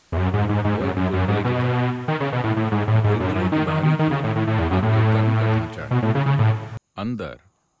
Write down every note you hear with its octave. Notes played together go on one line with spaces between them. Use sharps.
E2
F#2
G#2
G#2
G#2
F#2
F#2
F#2
G#2
B2
D#3
C#3
B2
A2
A2
G#2
A2
G#2
F#2
F#2
D#3
D#3
D#3
D#3
C#3
A2
A2
A2
E2
F#2
A2
B2
A2
C#3
C#3
A2